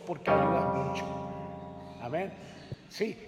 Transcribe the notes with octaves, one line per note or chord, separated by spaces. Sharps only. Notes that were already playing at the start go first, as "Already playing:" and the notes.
F2 C#3 G3 C#5 D#5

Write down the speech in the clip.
porque ayudas mucho. Amén. Sí,